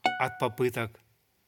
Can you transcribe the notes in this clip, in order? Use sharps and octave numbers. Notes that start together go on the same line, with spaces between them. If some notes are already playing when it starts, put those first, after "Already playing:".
F#5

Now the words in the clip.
от попыток